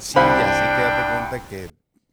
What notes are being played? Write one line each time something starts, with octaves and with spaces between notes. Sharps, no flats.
C2 D4 C5 F5 G5 B5